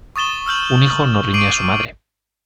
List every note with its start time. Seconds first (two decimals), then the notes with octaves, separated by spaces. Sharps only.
0.16 C#6 D#6 A6 E7 G7
0.46 E6 F6 G6 F#7
1.34 C#6 D6 C7 D7 D#7 F#7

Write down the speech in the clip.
Un hijo no riñe a su madre